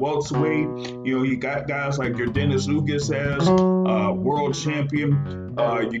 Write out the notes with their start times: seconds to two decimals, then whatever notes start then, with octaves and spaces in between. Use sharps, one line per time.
0.24 A2
0.34 B2
2.04 B2
2.13 A2
2.27 A2
2.35 G2
3.01 A2
3.25 C#3
3.32 D3
3.39 E3
3.46 F#3
4.36 F#3
4.51 E3
4.65 C#3
4.80 A2
4.96 A2
5.11 G2
5.25 F#2
5.48 B2
5.58 C#3
5.67 B2